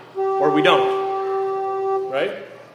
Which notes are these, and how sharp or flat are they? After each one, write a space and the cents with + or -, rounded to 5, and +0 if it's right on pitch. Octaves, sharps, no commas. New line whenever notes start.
G4 -20